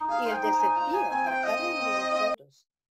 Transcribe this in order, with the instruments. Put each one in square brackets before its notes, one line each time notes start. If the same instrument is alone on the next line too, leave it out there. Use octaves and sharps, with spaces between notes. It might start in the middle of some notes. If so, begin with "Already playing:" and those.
Already playing: [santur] D#4
[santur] G#4 [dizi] F5
[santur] C5
[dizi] G#5
G5
[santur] D#4
[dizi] A#5
[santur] D#4 [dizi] G#5
[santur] F4 [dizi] A#5
[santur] G#4 [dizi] G#5
[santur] C4 [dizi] G#5
[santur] C5 [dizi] G5
[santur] F4 [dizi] D#5
[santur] G#4
C4
C5
F4